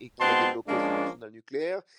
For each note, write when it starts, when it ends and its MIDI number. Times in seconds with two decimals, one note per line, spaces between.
0.20 0.50 44
0.20 0.50 47
0.20 0.50 60
0.20 0.50 78
0.20 0.50 81
0.20 0.50 84
0.68 1.08 53
0.68 1.08 56
0.68 1.08 58
0.68 1.08 61
0.68 1.08 62